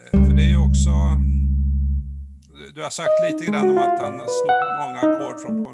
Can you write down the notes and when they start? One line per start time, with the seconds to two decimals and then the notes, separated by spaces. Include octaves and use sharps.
0.14 C#2 G3
3.06 D#5
3.30 D#4
3.48 G#3
3.63 F#4
3.77 F4
4.03 D5
4.28 B4
4.49 F#5
4.62 E6
5.03 D#4
5.20 D5
5.49 A3